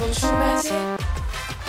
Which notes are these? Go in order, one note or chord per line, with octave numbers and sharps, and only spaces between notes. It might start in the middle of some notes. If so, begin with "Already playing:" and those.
C4 D#4
G3